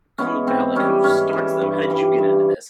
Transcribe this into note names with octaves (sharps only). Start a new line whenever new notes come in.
E3 G#3 B3 C#4
G#2 C4
E3 G3 C#4
G#2 C#4
E3 G3
G2
E3 G3
G2